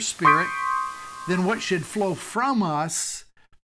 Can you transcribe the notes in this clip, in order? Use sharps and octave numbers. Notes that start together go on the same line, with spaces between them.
C6 C#6 D#6 G6 B6 D7